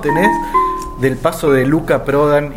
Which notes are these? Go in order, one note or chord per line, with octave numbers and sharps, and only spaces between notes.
E4
D4
E4
F#4
G#4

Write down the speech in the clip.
tenés del paso de Luca Prodan